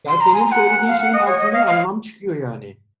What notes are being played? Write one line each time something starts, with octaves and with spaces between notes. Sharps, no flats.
C6
A#5
G#5
G#5
F#5
F5
F#5
D#5
C#5
D#5
F5
F5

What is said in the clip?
Ya senin söylediğin şeyin altından anlam çıkıyor yani.